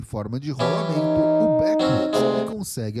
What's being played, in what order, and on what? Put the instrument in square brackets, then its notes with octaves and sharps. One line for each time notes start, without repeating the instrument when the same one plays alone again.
[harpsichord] E3 C#4 G4
[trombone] D#4
[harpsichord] F#3 C4 C#4
D2 C3 G#3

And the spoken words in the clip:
forma de rolamento, o Backwoods, e consegue